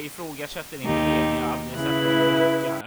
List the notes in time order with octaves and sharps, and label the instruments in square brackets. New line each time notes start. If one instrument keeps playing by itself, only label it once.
[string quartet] D#2 D#4 G4
[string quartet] C#3 F#6 [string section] E4 B4